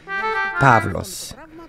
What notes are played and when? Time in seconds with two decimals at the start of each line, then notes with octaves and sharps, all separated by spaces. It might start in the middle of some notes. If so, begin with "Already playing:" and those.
0.09 G4
0.22 A4
0.34 G4
0.55 F4
0.69 E4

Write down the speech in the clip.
Pavlos